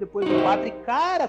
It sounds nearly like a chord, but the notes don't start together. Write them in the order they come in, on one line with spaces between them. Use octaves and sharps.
F#4 D#4 C5 E5 G4